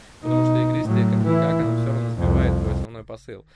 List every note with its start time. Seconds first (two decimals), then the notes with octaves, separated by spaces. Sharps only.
0.25 B2 D#4
0.85 A2 F#3
1.23 E3 E4
1.63 A#2
2.18 C2 F2